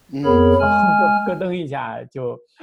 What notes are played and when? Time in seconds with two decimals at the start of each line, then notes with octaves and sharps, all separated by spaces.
0.25 F2 B3 G#4 A#4 C#5 B5
0.60 G#3 G#5 F6